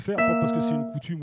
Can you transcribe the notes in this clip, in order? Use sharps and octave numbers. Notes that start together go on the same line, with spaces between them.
A#3 E5